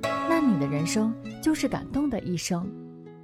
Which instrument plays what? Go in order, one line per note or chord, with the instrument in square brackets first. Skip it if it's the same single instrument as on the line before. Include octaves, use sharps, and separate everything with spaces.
[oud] C#4 E5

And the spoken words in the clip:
那你的人生就是感动的一生；